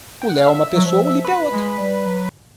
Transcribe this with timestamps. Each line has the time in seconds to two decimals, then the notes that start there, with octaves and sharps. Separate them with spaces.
0.22 G5
0.29 F#5
0.38 F5
0.46 E5
0.75 F#3
0.85 F3
1.25 B4
1.52 G#3
1.78 G3
2.05 F#3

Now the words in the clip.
O Léo é uma pessoa, o Lipe é outra.